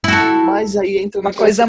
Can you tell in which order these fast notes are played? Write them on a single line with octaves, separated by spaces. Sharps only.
E4 F#4 A4